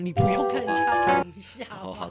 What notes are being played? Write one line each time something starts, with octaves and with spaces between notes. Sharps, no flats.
B3 G4 F5
E4 G#5
F4 D5
F#3 B3 C#4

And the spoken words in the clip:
你不用跟人家谈一下好好。